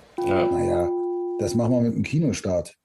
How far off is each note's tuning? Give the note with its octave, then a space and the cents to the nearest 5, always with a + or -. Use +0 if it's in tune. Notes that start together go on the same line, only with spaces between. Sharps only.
F4 +15 G5 +0